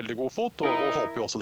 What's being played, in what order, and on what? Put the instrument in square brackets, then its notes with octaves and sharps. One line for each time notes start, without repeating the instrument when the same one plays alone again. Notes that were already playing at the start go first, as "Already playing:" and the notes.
[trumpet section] D#4 [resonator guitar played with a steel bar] E4 A#4